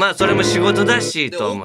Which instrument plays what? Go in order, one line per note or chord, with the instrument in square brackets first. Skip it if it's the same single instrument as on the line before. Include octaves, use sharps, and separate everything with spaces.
[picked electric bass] A2 [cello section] D3 B4 [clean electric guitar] G#3 [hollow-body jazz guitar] F4 C5